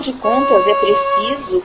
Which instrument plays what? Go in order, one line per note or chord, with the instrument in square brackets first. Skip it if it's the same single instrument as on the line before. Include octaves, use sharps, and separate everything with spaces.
[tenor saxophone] C#5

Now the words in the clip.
de contas, é preciso